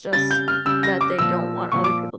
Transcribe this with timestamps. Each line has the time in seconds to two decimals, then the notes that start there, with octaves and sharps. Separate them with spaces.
0.12 C#3 G3 A6
0.31 G6
0.48 F6
0.65 C#3 G3 E6
0.83 A#6
1.01 D6
1.19 A#2 F3 E6
1.72 A#2 F3 C#6
1.84 D6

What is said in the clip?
just that they don't want other people